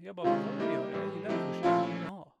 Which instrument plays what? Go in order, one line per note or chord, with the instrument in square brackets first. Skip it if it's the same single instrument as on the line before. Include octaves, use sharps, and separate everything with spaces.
[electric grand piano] C3 D#3 G#3 C#4 [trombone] F4
[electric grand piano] G3 A#3 D#4 G4 A#4 [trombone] E4
[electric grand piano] A2 E3 G3
[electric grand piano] F3 A3 C4 D#4 G4 [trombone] E4
[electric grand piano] A#2 F3 A3 C#4 E4 [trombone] F4